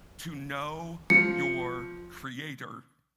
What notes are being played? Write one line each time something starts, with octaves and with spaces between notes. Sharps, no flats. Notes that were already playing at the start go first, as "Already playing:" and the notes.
F3 C#7